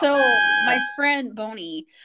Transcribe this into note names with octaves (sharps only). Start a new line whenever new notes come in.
G#5 G6